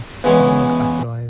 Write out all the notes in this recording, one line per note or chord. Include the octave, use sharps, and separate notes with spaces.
C#3 E3 G#3 B3 C#4 G#4